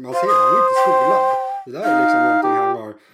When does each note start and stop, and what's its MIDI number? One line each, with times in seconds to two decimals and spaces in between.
0.13 1.55 72
0.13 0.27 77
0.27 0.67 87
0.75 1.57 79
1.84 2.53 63
1.84 2.42 77
2.43 2.72 67